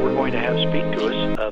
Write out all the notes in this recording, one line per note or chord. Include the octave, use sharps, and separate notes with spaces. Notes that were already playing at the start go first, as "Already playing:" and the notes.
Already playing: B2 G3 C4 D#4 A4
E3 G#3 C4 D#4